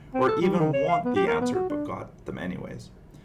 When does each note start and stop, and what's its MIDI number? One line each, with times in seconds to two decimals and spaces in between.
0.14 0.24 60
0.28 0.37 69
0.42 0.55 55
0.59 0.71 51
0.73 0.87 73
0.88 0.99 77
1.05 1.13 59
1.16 1.26 67
1.27 1.39 70
1.41 1.54 59
1.54 1.66 66
1.69 1.85 62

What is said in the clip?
or even want the answer but got them anyways.